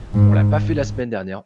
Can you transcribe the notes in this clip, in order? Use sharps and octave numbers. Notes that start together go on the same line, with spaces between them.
G#2